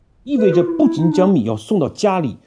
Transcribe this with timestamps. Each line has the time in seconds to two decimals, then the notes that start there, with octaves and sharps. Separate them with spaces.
0.38 B4
0.52 F4
0.67 E4
0.81 E4
0.97 D#4
1.12 D4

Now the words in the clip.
意味着不仅将米要送到家里。